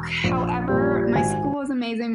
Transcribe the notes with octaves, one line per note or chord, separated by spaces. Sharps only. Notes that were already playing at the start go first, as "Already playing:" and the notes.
Already playing: E1
A#1
A#2 G3
G#1 G#5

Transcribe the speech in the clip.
However, my school is amazing.